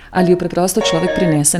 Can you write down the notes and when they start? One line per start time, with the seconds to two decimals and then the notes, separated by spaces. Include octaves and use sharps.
0.17 E4 E5 A#5
0.81 A#4 C#5 F#5 G5 A#5
1.07 D#4 D5 D#5